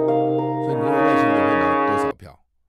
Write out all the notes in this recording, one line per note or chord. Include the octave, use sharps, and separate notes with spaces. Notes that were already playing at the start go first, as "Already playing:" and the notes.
Already playing: C3 D#4 A#4
F5
A#4
C#3 D#4
D#4
D#5